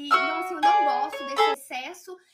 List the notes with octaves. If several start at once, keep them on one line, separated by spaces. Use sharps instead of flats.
F#4 E5 E6 F6
G#4 D5
C#5
G#4 A4 B5